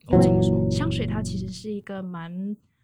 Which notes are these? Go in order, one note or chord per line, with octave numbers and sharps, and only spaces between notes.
F#1 A#2 E3 F#3